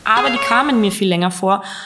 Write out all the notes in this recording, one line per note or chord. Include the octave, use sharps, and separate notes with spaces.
G#4
F5
C#5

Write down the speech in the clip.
Aber die kamen mir viel länger vor.